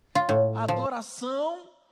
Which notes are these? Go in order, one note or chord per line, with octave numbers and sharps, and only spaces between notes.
F4
A2
F3